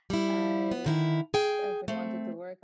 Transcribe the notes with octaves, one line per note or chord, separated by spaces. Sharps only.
G3 E4
B3
D3 D#3 E4
G#4 G5
A3 C4